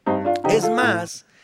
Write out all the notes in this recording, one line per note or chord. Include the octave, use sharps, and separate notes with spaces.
G2 C4 D#4
D4 F4
D3 F3 D#4 G4
F4 A4
A2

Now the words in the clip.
Es más,